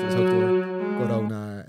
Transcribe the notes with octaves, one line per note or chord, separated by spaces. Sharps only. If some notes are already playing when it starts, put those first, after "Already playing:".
Already playing: F#3
G#3